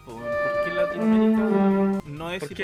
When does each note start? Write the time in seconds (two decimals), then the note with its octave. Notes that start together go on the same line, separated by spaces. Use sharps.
0.22 D5
0.95 A3
1.48 G3